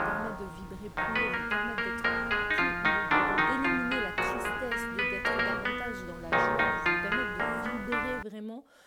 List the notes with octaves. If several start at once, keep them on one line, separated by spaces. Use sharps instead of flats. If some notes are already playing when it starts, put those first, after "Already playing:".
Already playing: D#2 D3 D#3 F3 G#3
F2 D#3 F#3 D#4
B3 B4
A#3 A#4
G#3 G#4
A#3 A#4
F2 F3 G#3 A#3 A#4
G#3 G#4
D#4
F3 F4
D#3 D#4
G#1 G#2 D3 D#3 F#3 D4
D#3 D#4
F3 F4
G#3 G#4
A#1 A#2 F3 F#3 G#3 F#4
G#3 G#4
A#3 A#4
B3 B4
B1 B2 F#3 A#3 A#4
A#3 A#4
B3
B1 A#2 D#3 F#3 D#4
D#3 D#4
F3 F4
G#3 G#4
D2 D3 F#3 A#3
B3
D3 D4